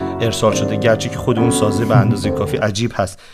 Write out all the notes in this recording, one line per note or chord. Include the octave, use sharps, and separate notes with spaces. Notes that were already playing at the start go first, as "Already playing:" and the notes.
Already playing: F#1 F#2 C#3 F#3 E4 F#4
G#1 G#2 D#3 G3 C4 D4
D4
F1 F2 D3 F#3 B3 C#4
F1 D#2 D3 C4